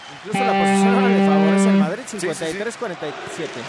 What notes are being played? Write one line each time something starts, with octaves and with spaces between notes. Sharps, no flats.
G3 G5